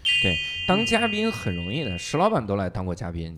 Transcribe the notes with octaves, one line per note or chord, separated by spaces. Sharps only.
B6 D#7 F7 G7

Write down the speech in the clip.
对当嘉宾很容易的，石老板都来当过嘉宾。